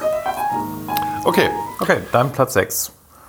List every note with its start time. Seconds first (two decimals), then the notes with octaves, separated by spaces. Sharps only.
0.01 D#5
0.13 E5
0.26 G5
0.37 G#5
0.50 A#1 G#2 D#3 A#5
0.88 G#5
1.27 A#5
1.40 G#5
1.52 A#5
1.66 B5